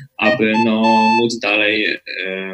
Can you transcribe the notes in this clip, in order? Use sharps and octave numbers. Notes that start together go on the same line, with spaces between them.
D#5
A5
A5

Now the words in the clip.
aby no, móc dalej e,